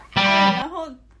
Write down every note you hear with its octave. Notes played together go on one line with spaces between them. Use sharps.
G3